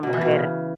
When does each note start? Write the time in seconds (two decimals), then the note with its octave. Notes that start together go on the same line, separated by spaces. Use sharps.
0.03 B2
0.13 E3
0.21 B2
0.31 C#3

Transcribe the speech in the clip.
mujer